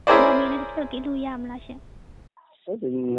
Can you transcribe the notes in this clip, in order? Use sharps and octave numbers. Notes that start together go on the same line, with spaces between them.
C#4 E4 G#4 A#4 C5 D5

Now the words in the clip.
နာမည်နဲ့တစ်ချက်တိလို့ရမလားရှင်အဲ့ဒီ